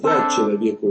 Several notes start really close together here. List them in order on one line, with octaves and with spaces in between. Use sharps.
C4 A4 D#4 B3 D4